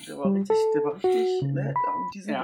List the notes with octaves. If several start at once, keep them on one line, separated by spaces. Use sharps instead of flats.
G3
A4
F#4
C#3
B5